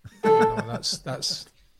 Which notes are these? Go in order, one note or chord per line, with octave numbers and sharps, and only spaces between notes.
A4